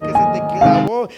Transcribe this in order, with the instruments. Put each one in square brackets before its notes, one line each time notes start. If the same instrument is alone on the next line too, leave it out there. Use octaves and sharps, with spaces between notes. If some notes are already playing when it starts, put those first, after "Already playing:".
Already playing: [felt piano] D#2 D#3 A#3 [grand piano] D#5
[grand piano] G#5
[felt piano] C3 D#3 G#3 [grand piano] F5